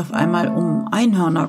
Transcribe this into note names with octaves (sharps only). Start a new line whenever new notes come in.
A3